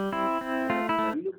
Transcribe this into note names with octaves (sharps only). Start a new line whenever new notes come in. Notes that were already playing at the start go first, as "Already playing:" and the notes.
Already playing: G3
C4 E4
C4
A3 F4
E4
A3